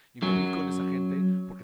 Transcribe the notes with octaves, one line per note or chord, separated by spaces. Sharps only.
F#2 F#3